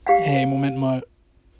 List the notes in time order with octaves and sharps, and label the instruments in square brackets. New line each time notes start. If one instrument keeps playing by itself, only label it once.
[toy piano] G4 F5 F#5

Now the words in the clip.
hey, Moment mal,